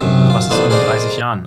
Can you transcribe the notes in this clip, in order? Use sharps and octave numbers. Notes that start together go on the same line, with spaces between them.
F#2 C3 D#3
F4
A1 D#3 B3 D4 C5 D#5
G#4 A#4 C5 D5 D#5 A#5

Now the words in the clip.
Ähm, also, was ist in 30 Jahren?